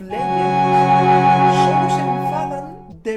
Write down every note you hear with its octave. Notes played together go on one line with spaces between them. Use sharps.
C#3 F#3 F#4 G#5